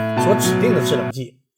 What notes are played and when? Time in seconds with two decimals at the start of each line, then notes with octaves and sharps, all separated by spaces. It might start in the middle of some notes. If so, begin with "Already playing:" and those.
Already playing: A2
0.17 B2 A5
0.44 F#3
0.70 F#3